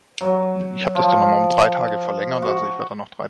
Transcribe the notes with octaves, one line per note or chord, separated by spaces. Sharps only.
F#3
F3
F#4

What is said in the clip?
ich habe das dann nochmal um drei Tage verlängert, also ich werde dann noch drei